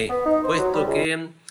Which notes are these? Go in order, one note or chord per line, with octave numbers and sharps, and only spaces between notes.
B3
D#4
C5
F#3
G3
C#2